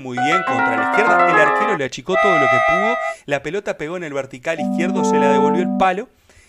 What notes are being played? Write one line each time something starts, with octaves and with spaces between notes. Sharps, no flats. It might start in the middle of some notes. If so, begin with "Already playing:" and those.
F#5
E5
C4
A#4
D5
F5
F3
E5
G#4
D5
D#5
E5 F5 G5 D#6
G3 B3
A4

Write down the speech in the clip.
muy bien contra la izquierda. El arquero le achicó todo lo que pudo. La pelota pegó en el vertical izquierdo, se la devolvió el palo.